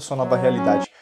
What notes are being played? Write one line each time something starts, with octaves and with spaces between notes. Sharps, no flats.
F#3
C#4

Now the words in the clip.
sua nova realidade.